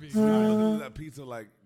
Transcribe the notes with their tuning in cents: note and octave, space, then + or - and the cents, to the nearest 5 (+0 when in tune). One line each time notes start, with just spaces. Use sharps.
A3 -35